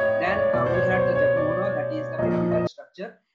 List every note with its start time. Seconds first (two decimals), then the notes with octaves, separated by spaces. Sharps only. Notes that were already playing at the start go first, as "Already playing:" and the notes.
Already playing: A2 C#5 D#5
0.27 D5
0.33 C#5
0.54 B2 D5
0.66 C5
0.74 C#5
0.90 C#5
0.95 C5
1.15 C#5
1.37 D5
2.19 A#2 F3 D#5
2.52 D#5